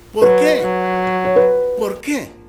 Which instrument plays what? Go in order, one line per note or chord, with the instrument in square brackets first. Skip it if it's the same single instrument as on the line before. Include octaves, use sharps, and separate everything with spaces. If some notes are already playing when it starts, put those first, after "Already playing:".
[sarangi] F#3 [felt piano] B4
[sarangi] F#3
[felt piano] C#5
B4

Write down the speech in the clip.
¿Por qué? ¿Por qué?